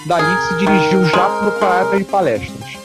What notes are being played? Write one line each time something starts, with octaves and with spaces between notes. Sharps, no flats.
G#4 A#4
D#3
G#3
G#3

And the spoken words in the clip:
Dali se dirigiu já para a área de palestras.